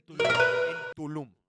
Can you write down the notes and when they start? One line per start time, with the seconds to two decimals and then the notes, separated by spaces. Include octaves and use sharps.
0.20 A#4
0.25 E5
0.30 A#4
0.35 A#5
0.40 B4